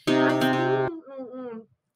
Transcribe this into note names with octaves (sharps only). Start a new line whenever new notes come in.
C3 D#4
C3
C4
C3